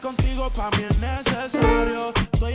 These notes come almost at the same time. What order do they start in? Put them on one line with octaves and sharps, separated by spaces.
D4 A#3 A4 A#4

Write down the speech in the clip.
contigo pa' mí es necesario. Estoy